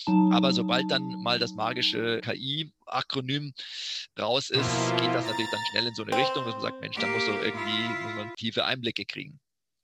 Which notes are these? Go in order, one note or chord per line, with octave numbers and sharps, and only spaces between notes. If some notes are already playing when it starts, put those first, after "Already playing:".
F#3 D#4 A5
B2 F3 A#3 E4 F4
A#5 A6
C4
A#3 G4
E4 F4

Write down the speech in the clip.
Aber sobald dann mal das magische KI-Akronym raus ist, geht das natürlich dann schnell in so eine Richtung, dass man sagt, Mensch, da muss doch irgendwie, muss man tiefe Einblicke kriegen.